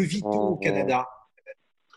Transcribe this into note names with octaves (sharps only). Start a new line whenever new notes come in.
G#2
G2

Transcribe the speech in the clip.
vit-on au Canada?